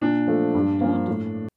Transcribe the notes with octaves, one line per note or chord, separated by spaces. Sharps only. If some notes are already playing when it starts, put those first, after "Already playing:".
A#2 D4
F3 A3
G2
F3 A#3
A2